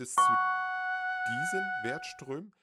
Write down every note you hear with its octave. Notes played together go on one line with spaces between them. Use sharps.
F#5 C#6